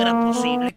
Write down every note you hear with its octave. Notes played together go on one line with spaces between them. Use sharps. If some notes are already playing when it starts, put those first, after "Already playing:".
Already playing: A#3
B3